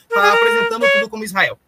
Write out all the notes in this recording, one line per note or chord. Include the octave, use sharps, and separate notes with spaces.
A#4
G#4
A#4
C#5